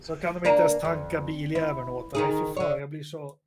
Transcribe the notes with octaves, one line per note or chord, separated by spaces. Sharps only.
A#3 D4 A#4
F2
E4
D#3 D#4 G#4
D3 C#5